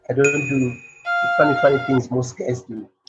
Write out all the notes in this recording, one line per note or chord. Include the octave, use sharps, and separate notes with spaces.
D#7
F5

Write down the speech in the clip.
I don't do funny, funny things most guys do.